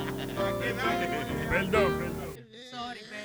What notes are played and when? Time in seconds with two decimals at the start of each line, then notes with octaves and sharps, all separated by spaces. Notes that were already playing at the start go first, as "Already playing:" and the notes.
Already playing: F1 F2 C3 G3 D4
0.37 A#1 A#2 G3 C4 D5
0.83 A#1 A#2 G3 C4 F4
1.28 F1 D#2 D#3 G3
1.74 F1 D#2 D#3 G3 G4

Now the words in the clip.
Perdón, perdón.